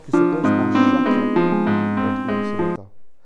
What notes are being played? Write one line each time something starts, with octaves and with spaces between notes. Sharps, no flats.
F3 D4 F4
F4
G#2 C4 D#4
B3 C4 D4
G#3 B3
F3
G#3
G#2
C4
G#3
F3